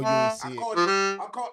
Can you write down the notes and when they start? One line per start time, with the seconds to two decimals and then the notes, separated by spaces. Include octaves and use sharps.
0.03 A3
0.76 F3
0.86 G3